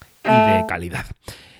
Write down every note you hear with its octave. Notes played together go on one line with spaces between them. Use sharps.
A3